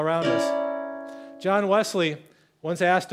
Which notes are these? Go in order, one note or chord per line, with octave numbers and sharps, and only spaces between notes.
C#4 E4 A#4 D5